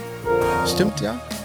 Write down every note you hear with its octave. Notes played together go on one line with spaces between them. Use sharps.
F2 D3 F3 A#4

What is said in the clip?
Stimmt, ja?